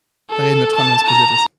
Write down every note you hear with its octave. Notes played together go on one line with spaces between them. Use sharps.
A4
A5
A#5